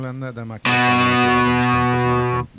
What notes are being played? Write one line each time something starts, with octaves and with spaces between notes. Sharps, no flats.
B2 F#4